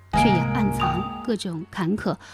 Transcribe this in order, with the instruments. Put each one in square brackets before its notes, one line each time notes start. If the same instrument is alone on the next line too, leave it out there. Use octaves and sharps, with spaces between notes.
[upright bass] C2 G#2 [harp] G#3 A#3 D7 [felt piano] G#5
[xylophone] G5 D#6 F7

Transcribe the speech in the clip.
却也暗藏各种坎坷。